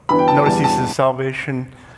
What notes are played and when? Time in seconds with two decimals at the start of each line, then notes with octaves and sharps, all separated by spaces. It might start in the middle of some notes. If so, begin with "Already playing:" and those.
0.09 G2 E3 B3 B5
0.19 G5
0.28 A5
0.46 E2 E3 G3 A5
0.64 A5